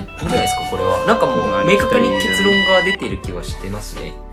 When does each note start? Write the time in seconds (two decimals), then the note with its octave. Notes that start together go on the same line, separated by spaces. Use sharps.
0.29 F#5
0.77 C5
2.13 B5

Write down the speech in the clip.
いいんじゃないですか、これは。なんかもう、まあ明確に結論が出てる気はしてますね。